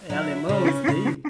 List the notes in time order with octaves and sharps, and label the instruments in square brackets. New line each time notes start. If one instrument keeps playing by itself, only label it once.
[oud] F#3 [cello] E4
[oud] C#3 [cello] C#4
[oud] C#3